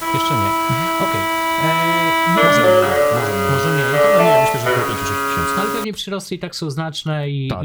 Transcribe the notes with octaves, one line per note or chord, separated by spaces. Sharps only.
E4
D4
F#3
C#3
D3
C#3
D3
A3
B2
C#3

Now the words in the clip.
Jeszcze nie. Okej. E, jedno- Może mniej, może mniej. Może mniej. Ale nie, myślę, że około 5-6 tysięcy. Ale pewnie przyrosty i tak są znaczne i, Tak.